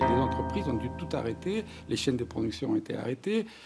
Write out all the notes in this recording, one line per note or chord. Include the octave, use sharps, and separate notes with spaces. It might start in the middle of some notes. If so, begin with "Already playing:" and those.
A1 E2 C3 A#5 B5 G6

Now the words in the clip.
Et les entreprises ont dû tout arrêter, les chaînes de production ont été arrêtées.